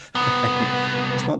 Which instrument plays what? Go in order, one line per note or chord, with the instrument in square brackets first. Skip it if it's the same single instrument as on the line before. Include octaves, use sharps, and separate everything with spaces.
[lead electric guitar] C2 B3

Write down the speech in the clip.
right? It's not